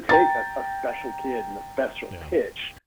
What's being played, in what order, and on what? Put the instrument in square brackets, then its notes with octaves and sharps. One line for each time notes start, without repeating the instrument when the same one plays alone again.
[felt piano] G5 A#5 A6